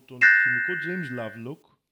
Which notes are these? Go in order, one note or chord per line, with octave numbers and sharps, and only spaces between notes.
F#6 G6 A6 A#6 C7 E7